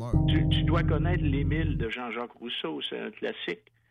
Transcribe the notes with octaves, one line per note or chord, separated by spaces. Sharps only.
F#1 F2 C3 D#3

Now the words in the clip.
tu dois connaître l'Émile de Jean-Jacques Rousseau, c'est un classique.